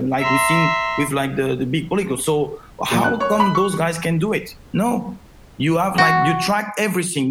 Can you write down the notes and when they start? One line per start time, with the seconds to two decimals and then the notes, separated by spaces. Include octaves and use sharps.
0.19 E5 A#5 C6
2.91 A#2
3.04 F#6
3.20 C#5
3.40 B5
3.55 C#6
5.98 F#4